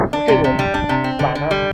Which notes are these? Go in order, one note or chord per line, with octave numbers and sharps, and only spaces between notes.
D4
C3
C3
G3
D4
C3
C4
D3
D3
G3